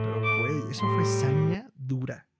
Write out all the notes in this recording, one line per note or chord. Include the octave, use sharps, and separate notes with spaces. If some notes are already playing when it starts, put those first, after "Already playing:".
Already playing: A2 A3
D6
A2 G3 C6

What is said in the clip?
Pero, güey, eso fue saña dura.